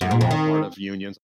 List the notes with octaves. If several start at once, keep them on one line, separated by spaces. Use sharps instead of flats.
F#2
A#2
F2
D#3